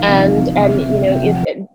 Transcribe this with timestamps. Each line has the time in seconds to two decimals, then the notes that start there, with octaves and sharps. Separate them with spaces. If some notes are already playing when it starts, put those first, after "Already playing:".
Already playing: D#3 F3 F5
0.08 C3
0.24 F#3
0.42 C3
0.57 C3 E5
0.74 C3
0.90 C3 E5
1.06 C3
1.12 G5
1.22 F3 F#5